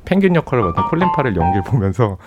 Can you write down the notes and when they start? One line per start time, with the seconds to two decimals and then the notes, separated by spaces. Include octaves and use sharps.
0.62 D6
0.77 A#5 D6
1.01 A5 C6
1.40 G5 A#5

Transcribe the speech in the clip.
펭귄 역할을 맡은 콜린 파렐 연기를 보면서